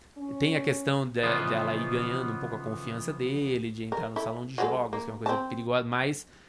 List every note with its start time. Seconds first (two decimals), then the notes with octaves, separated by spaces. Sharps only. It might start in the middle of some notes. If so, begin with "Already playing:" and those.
0.17 C#4
1.23 C#3 E3 F3 B3 D#4 F4
3.92 A#4
4.16 E4 A4
4.58 F#3 G#3 A4
4.93 A#3
5.26 C4 A5